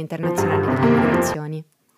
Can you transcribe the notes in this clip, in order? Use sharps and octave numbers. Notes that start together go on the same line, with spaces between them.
F3
G2
G2
C3
A#3
F2
F3